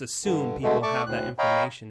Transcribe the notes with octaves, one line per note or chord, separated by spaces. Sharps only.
G2 D3
B2 D3 G#3 A3
A3 D5 A5 C#6 D6
D2 A2 F#6
C#5 D#5 F5 G5 A#5 B5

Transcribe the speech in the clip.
assume people have that information,